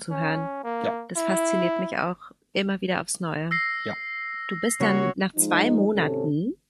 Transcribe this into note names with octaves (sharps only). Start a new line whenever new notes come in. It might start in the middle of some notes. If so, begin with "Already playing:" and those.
C#4
A#3
E4
E6 A#6 C7
C#3 G3 A#3 F#4 C#5
F3 G#3 D#4
G#1 C3 C#4 A4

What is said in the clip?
zu hören. Ja. Das fasziniert mich auch immer wieder aufs Neue. Ja. Du bist dann nach zwei Monaten